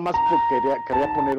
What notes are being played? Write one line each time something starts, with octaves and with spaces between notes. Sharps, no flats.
A#5
A5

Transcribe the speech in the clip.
más quería, quería poner